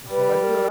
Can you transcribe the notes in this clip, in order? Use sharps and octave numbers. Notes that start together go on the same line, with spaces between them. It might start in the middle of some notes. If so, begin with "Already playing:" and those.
G3 B4
A#4